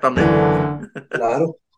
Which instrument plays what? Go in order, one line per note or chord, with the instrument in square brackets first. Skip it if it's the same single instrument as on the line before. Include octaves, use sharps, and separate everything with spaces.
[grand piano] F#1 E3 [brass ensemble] D3